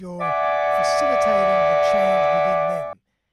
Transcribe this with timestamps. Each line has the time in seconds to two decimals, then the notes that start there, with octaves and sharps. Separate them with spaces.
0.19 D5 E5 F#5 G#5 D6